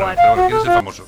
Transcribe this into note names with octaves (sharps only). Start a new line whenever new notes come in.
F5
F#4
A4
F4